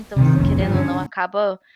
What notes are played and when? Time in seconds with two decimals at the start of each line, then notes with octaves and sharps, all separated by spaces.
0.16 C3 D#3
0.35 F1 A#1 C#4
0.56 G2 F3 G3
0.73 D3 C#4